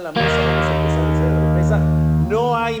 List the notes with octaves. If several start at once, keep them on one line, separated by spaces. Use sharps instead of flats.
D#2 A#3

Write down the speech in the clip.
la mesa, vamos a empezar el ceder de Pesaj. No hay